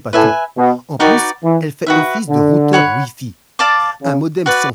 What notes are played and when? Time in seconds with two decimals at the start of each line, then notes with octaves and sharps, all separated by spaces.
0.13 A2 B4 E5 G#5
0.57 B2
0.99 D#3 D#4 F#4 B4 D5
1.43 E3
1.86 D#3 F#4 B4 E5
2.29 D3
2.73 C#5 F#5 B5
3.59 D5 F5 A5 D6
4.02 C#3
4.46 F#4 B4 D5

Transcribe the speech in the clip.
pas tout. En plus, elle fait office de routeur Wi-Fi. Un modem sans